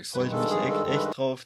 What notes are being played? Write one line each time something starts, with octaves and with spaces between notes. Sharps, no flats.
G2 D#3 G#3 B4
A4
G#4
A4
G2 D#3 G#3 A4
B4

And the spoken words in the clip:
Freue ich mich e echt drauf.